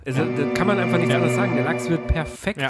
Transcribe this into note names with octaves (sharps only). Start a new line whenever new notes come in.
B2 A#3 D5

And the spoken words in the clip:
Also, Ja. Da kann man einfach nichts Ja. anderes sagen. Der Lachs wird perfekt Ja.